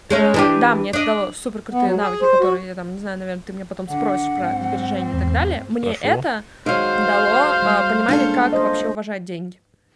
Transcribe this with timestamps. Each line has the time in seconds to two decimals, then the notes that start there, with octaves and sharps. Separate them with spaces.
0.10 G#3 C#4 D#4
0.34 E3 D4 G4
0.93 D4 D#5
1.73 B3
1.86 F#3
2.00 G#4
2.22 C5
2.40 F#4
3.88 D3 F#5
4.37 G#2 C4
5.13 E2
6.66 F#3 G#3 D#4 C5 F5
7.62 G3
8.08 G#3 A#3 C#4 D4 F4 A4
8.53 C5 D#5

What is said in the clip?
Э, да, мне это дало супер крутые навыки, которые я там, не знаю, наверное, ты меня потом спросишь про сбережения и так далее. Мне Спрошу. это дало э, понимание, как вообще уважать деньги.